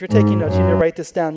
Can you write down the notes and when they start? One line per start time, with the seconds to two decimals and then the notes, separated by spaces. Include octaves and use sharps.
0.10 G#2
0.45 F#2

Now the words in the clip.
you're taking notes, you need to write this down.